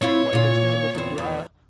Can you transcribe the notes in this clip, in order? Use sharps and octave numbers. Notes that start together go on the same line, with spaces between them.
C4 E4 F4 C#5
A#2 F4
E2 C4
E2